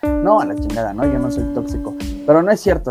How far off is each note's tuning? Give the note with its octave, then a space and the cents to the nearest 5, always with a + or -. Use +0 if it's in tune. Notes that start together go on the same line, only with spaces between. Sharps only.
D4 +15
D4 -40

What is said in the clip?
no, a la chingada, ¿no? Yo no soy tóxico. Pero no es cierto.